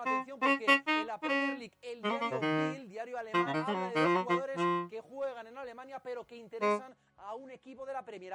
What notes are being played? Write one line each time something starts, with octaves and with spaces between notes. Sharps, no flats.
C4
C4
C#4
C#4
D#4
D#4
C#4
G#3
A#3
A#3
C3
D#3
F3
C#3
D#3
G#3
F#3
D#3
F3
F#3
F3
F3
G#3